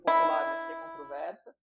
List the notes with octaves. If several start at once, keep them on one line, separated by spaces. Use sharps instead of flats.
E4